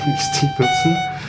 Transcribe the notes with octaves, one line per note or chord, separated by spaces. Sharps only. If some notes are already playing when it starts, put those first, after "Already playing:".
Already playing: G5
F#5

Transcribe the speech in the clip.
Stevenson.